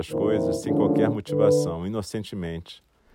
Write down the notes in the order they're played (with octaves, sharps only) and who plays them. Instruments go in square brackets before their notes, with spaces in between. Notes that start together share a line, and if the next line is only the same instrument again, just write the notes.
[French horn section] F2 A#2 D#3 E4 A#4 C5
D3 D#3 F3 G#3 C#4 D4
D3 B4